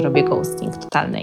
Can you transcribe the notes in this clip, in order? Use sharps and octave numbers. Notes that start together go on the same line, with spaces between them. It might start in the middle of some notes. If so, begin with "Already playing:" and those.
Already playing: E3
F#4